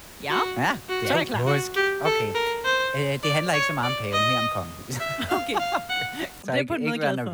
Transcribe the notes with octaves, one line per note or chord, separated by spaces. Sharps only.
F#4
F#4
F#4
G4
A4
A#4
C5
D5
C#5
D5
D#5
E5
F5
F5
F#5